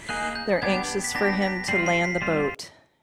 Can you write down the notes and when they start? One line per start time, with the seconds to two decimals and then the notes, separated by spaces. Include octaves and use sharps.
0.09 A#3 D#4 G#4 F#6
0.35 G6
0.62 B3 D4 G4 G#6
1.04 B6
1.15 B3 D4 G4 A#6
1.42 B6
1.68 G3 C4 F4 C7
1.86 C7
2.04 B6
2.22 G3 C4 F4